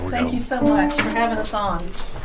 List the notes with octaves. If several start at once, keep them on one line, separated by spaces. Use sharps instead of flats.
D4
D#4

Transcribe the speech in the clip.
Thank you so much for having us on.